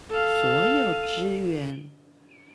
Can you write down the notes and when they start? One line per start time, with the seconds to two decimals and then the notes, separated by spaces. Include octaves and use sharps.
0.10 A4 F5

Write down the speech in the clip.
所有资源。